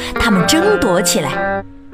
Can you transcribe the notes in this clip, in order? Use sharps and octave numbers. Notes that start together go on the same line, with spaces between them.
A#3
A3
G3
F3
G3